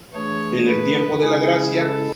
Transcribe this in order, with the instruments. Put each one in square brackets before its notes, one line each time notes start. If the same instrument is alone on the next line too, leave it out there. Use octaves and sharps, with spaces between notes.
[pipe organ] E3 A3 D4 G#4 [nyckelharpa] C#5
[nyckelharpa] B4
[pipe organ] C#3 G#3 C#4 E4 [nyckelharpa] G#4
[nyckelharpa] A4